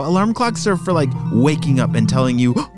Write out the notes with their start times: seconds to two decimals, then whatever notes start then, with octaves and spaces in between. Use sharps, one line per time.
0.12 D3
0.18 C3
0.45 E3
0.71 F3
0.93 B2
1.04 C3
1.15 D3
1.25 E3
1.51 C3
1.59 B2
1.67 C3
1.78 D3
1.91 E3
2.05 G3
2.18 F3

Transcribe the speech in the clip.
Alarm clocks are for like waking up and telling you,